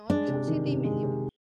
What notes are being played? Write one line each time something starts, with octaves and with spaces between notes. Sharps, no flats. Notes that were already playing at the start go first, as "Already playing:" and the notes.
G#3 D4
C3
D#3
C3
G#3
C3